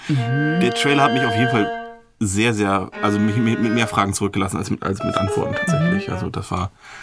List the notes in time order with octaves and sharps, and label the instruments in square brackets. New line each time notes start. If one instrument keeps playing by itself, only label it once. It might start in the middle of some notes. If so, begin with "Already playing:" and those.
[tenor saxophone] A#3 [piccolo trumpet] G6
[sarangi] G#3
[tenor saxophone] D#4
[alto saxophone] E5
E5
G#4
C#4
D5
E5
D5
G4
F#3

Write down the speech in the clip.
Mhm. Der Trailer hat mich auf jeden Fall sehr, sehr, also mich mit mehr Fragen zurückgelassen als mit, als mit Antworten tatsächlich. Mhm. Also das war,